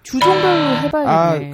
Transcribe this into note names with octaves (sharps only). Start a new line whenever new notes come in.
D#3 D5 B5